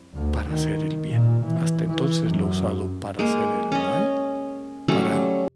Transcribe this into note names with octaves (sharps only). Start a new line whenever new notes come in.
D2
D#3
A#2
E3
E3
F#2
G#3 A#3
C#4 D#5
F#3 G3 A3 C#4